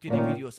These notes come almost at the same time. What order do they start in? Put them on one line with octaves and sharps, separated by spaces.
A3 A#2 F#3 C#4 D#3